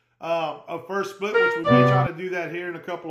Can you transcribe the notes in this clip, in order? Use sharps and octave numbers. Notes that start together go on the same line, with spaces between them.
A#4
C3 B3 D5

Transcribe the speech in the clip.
uh, of first split, which we may try to do that here in a couple